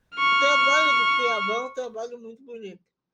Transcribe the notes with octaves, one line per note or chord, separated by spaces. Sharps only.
C#6 F6